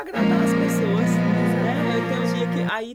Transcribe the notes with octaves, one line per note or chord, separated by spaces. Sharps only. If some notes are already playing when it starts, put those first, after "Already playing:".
A#2 F3 G#3 A#3 C#4
G#3 B3
A#3